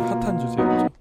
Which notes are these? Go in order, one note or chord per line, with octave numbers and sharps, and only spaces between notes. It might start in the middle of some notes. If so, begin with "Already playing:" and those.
Already playing: B2 A#3 F4
F#3 B3 D#4 F#4